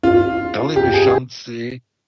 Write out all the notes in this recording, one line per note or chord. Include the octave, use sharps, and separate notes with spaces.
F4
G4
G#4